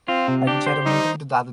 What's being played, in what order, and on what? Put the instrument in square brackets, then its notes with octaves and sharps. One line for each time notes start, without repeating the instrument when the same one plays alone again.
[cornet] C4 [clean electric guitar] F4
[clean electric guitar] C3
[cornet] D4 [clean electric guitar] G4
[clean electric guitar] C5
[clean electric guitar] G3 [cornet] D#4